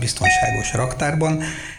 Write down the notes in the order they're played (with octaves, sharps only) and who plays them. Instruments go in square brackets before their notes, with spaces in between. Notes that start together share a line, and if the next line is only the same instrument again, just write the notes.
[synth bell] F#5 A#6 D#7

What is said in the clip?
biztonságos raktárban,